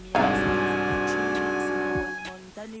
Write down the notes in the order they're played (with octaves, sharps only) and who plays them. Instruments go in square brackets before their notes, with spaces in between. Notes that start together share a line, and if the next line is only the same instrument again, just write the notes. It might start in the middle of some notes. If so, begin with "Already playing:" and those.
[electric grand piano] C2 G#2 [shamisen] F#3 F5 [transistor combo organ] D4 F#4 [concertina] G#5